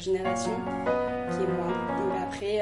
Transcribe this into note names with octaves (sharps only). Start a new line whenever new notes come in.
A#2 C#5 F5
F#3
C#4
B3 B4 D#5
B3
F3
F3
A#3
C#4
C#4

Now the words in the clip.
génération qui est moindre. Donc après,